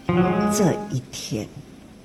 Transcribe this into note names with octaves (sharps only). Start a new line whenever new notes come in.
F3
F#3
G#3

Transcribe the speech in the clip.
这一天